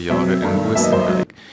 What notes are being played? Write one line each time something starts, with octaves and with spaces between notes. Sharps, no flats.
B2 F#3 C4 E5
G2 D#3 A3
D#2 D#3 F#3 B3 E5
D#5
C5
D#5
F#3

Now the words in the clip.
jare in Oostenryk